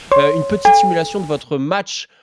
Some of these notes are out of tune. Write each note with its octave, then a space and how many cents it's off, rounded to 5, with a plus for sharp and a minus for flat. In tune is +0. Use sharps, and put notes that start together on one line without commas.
C#5 +0 C6 +10
A4 -25 G#5 -45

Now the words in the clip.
euh, une petite simulation de votre match